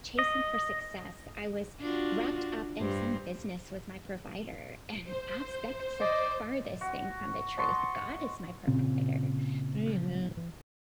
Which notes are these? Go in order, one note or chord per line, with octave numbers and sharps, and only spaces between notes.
D#5
D4 F4 F#4
G2 C5
C5
D5 D#5
F#4
D#5 A5 C6 C#6
A#2 C#3 C4